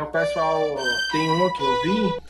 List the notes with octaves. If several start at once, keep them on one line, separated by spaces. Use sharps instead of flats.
D5
G6
B5
B4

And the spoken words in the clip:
O pessoal tem uma que eu vi